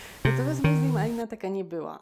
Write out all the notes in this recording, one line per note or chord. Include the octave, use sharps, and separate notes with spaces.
C3
D#3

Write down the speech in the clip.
Natomiast moim zdaniem Alina taka nie była.